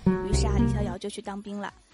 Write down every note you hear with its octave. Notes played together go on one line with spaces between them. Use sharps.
F#3
C2
A#3